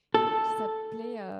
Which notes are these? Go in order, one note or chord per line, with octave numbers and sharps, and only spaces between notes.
A4